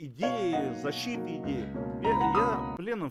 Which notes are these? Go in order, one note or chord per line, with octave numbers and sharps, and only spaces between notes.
B2 C#5 F5
F#3 A#3 D#4 D#5 F#5
B2
F#3 A#3 D#4
C#2
B2 A#3 C#4
C#2 A#5
B5
F#5 A#5
B2 A#3 C#4 B5 D#6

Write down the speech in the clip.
идеи, защиты идеи. Я, я пленным